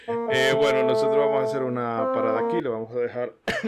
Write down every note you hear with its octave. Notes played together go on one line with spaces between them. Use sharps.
A#3
A3
C4
A#3